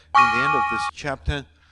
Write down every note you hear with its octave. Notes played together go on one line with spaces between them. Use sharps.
G#5 C#6 D6 F6 A#6 D#7